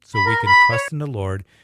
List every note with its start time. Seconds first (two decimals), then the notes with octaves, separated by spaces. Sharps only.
0.14 B5
0.26 A#4
0.46 B5
0.72 C#5